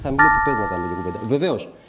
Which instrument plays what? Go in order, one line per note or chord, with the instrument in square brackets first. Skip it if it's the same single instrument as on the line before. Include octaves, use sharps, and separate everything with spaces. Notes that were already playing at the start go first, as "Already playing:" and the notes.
[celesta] A5 D6 F6 A6 A#6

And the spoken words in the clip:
χαμηλού επίπεδου να κάνουμε τέτοια κουβέντα. Βεβαίως,